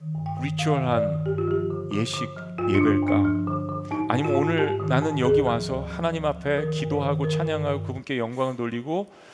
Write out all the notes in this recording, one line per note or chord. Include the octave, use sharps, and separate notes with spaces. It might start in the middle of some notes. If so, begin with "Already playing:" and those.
Already playing: D#3
G2
G5
D#3
D#3 F5
G2
D5
D#3
G2 G4
F4
F3 G4
D3
D3
D3
F3
G2 F4
D4
D3
G2
D4
F3
D3
D3
G#2 D#4
G#2
F4
G#2
G#2 G4
D#3
G#2
D2 G#4
F3
D2
F3
D2
F3
D#3 A#4
G2
C5
D#3
D#3 A#4
G2
G2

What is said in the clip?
리추얼한 예식 예배일까? 아니면 오늘 나는 여기 와서 하나님 앞에 기도하고 찬양하고 그분께 영광을 돌리고